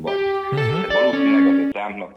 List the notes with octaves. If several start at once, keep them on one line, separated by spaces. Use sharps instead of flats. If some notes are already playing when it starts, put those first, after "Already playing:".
G4
A4
D5
C#4